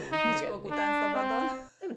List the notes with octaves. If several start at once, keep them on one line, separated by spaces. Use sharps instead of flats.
D#4
D4
C4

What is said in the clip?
úgy Hitchcock után szabadon. Nem